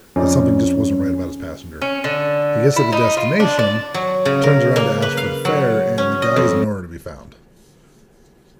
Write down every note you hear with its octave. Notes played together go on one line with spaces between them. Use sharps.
F2 C#4 D#4 D5
C#4
D3
E4
D#4
F4
D4
D5
F#3
C#3
A#4
A#3
B4
F5
F#3
C#4
D#5
F2